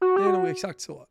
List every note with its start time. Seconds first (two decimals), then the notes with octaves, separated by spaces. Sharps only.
0.01 F#4
0.16 G4
0.27 F#4